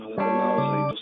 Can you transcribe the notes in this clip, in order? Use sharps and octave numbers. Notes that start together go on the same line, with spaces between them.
G3 D4 C#5
C#3 D5 D6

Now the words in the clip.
alebo naozaj to